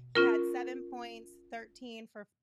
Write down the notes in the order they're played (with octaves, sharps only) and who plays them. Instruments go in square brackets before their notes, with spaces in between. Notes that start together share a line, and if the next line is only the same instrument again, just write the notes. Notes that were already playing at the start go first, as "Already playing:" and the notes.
[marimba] C#4 F4 A#4